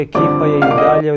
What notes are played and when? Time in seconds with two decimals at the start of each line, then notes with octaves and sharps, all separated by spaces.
0.15 G2 D3 F3 C4 D5 D6
0.62 F5 F6
0.71 D6
0.78 D#5 D#6